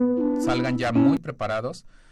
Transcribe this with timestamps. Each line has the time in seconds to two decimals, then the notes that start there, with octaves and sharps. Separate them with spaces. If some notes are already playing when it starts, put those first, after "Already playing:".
Already playing: B3
0.17 E4
0.21 D4
0.44 E4
0.95 C#4 E4